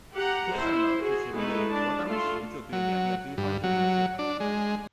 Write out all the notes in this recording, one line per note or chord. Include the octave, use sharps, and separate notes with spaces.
G4 F#5 A#5
E4 C5
F#4 G#4
G#3 A3 D#4 E4 B4
D4 A5
A3 F4 C6
F#3
G2
F#3
D4
G#3